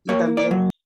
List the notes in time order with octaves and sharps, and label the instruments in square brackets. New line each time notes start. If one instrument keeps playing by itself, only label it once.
[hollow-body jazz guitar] A#3 C#5
D5
F#3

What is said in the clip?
Y también